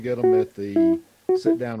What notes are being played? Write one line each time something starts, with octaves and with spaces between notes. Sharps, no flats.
F#4
E4
F#4
E4